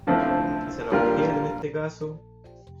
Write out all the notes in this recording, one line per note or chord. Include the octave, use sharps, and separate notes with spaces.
D3 F3 A3 C4 E4
D3 G3 A#3 F4 A#4